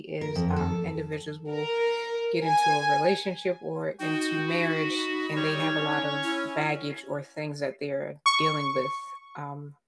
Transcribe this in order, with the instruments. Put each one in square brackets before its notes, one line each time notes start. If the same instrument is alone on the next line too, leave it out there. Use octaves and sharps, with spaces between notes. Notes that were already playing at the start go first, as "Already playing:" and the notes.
[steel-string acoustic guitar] A#4
F2
A4
[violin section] A#4
G#5
[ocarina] D#4 [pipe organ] F#4 [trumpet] G5
[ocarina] D#4 [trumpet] B5
[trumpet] G3 [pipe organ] C#5 C#6
[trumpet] C#4
[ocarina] E4
[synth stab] C#6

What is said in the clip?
is um, individuals will get into a relationship or into marriage and they have a lot of baggage or things that they're dealing with um,